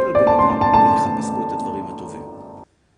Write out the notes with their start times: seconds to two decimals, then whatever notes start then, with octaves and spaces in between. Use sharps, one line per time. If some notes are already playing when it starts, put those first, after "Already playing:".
Already playing: C5
0.15 D5
0.27 A5
0.39 C6
0.50 A5
0.61 A5
0.74 A5